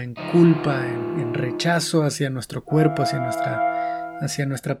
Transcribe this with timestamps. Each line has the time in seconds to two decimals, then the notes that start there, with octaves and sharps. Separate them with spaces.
0.17 F3 D#4
2.68 E3 F5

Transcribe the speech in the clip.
en culpa, en, en rechazo hacia nuestro cuerpo, hacia nuestra, hacia nuestra